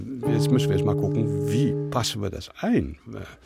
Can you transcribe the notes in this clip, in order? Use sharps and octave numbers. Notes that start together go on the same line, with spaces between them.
D3 D4 G#4